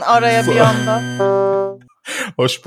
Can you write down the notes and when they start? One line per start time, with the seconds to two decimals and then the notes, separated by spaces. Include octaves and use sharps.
0.12 B2 G6
1.19 G3